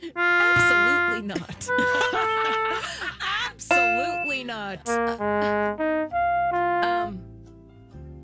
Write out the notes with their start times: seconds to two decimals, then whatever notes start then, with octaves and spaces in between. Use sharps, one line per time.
0.17 F4
1.68 B4
2.14 A4
3.71 F4 E7
4.87 A#3
5.20 G#3
5.79 D#4
6.13 F5
6.52 F4